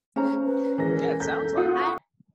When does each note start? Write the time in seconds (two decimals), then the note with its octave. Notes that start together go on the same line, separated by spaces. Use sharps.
0.16 C#4 C5 A#5
0.46 B4
0.78 E3 G#3 A#4 A#6
1.20 A4 G6 B6
1.57 F4 F#5 D#6
1.74 C#6